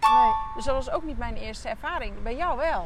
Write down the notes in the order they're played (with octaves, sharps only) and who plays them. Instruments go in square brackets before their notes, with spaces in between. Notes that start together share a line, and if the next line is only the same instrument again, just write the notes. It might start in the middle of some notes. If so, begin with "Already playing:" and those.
[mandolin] A5 C#6 D6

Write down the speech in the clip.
Nee, Dus dat was ook niet mijn eerste ervaring. Bij jou wel.